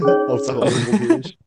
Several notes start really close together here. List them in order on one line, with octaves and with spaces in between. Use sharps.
G#4 C#4 C#5 D#4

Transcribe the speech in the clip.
Hauptsache europäisch.